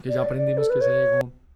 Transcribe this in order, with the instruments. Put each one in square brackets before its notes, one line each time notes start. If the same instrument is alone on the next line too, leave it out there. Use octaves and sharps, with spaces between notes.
[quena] D5
C#5
D5
D5
A4
B4
C#5